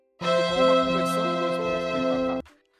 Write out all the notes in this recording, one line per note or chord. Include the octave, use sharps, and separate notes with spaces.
F3 C5 E5
C4
F3 C5 E5
F4
A4 C5 E5
C4